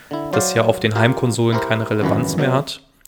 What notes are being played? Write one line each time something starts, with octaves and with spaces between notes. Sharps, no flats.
D3 E4
F#3 C5 D5 F5
F4 G4 A#4 F5
E4 G4 A#4 C5
G#1 C#2 F#2 E3 B4
B2 F#3 F#5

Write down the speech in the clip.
das ja auf den Heimkonsolen keine Relevanz mehr hat,